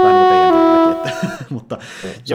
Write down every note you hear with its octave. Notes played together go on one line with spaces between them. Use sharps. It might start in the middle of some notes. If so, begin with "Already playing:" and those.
Already playing: F#4
E4